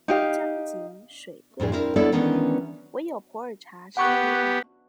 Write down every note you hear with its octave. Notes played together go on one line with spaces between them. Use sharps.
D#4 G4 F5
F2 A2 D4 G#4
C4 D4 E4 A#4
B3 D4 E4 A4 C#5 D5
D#3 E3 G#3 B3 C#4 D4
B3 G4 F#5 C#6 F#6